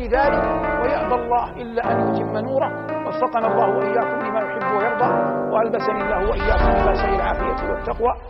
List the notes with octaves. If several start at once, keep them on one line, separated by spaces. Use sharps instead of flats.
D#4
A#1 A2 A3 D4
D#4
D4
D#4
D#4
F#4
A1 A2 G3 A#3
D4
D#4
D#4
C2 C3 G3 A#3 D4
D4
D4
D4
C4
D4
C4
D4
G1 G2 D#3 F#3
C4
D4
D4
D#2 D3 G3 A#3 F#4
F#4
G4
D4
C4
D4